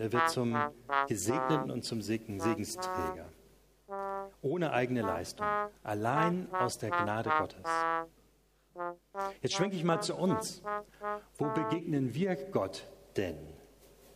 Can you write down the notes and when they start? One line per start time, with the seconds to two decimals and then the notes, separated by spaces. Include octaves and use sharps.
0.15 E3
0.52 D3
0.90 C#3
1.27 C3
2.40 E3
2.77 F#3
3.90 G3
5.02 A3
5.40 G#3
6.15 A3
6.53 F#3
6.90 F3
7.27 D#3
7.65 E3
8.77 F3
9.15 G3
9.53 G3
9.91 G#3
10.27 A3
10.65 G#3
11.03 G#3
11.40 A3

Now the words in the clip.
er wird zum Gesegneten und zum Segensträger, ohne eigene Leistung, allein aus der Gnade Gottes. Jetzt schwenke ich mal zu uns. Wo begegnen wir Gott denn?